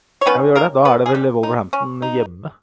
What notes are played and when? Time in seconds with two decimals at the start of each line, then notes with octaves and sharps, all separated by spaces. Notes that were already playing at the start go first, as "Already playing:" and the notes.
0.21 C#5
0.26 D#3 G3 B3 C#4 B4
0.55 A#3 A#4
0.85 B3 B4
1.06 G#4
1.14 G3 G4
1.43 D#4
1.73 C#4
2.02 D#4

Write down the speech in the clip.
Ja, vi gjør det. Da er det vel Wolverhampton hjemme.